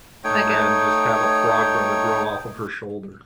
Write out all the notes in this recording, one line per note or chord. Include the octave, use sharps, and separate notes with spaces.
A3 D#4 C#5 G5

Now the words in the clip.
And Like a- then just have a frog brother grow off of her shoulder.